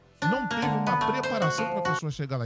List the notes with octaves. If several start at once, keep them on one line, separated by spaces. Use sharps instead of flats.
D4
A#3
D3
B3
A3
C5
F#4
F3
F#4